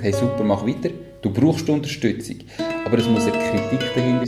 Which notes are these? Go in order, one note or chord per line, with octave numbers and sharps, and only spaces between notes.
C#4
E4
E5
A#3
E5
E5
C#5
B4
E4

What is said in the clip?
hey super, mach weiter, du brauchst Unterstützung, aber es muss eine Kritik dahinter